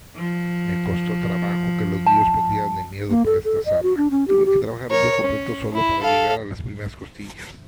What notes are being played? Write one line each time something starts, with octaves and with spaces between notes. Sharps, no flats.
F3
A5
A#3
A4
A4
D#5
F#4
D4
C#4
G4
G4
A#4 C#5
C#4
E4
A4 F5